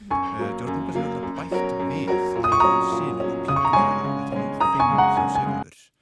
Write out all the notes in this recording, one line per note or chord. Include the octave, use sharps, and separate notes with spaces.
F#2 G#5 C#6
F#3 A#3
F#2
F#3 A#3
F#2
F#3 C#4 F#4 A#4
F#2
F#3 C#4 F#4 A#4
A#2
D#6
C#6
F#3 C#4 A#5 D#6
A#2
F#3 C#4
C#3 D#6
C#6
A#5
G#3 C#4 G#5 C#6
C#3
G#3 C#4
F#2 A#5 D#6
G#5 C#6
C#3 G#3
F#5 A#5
F#2 G#5
G#5
C#3 G#3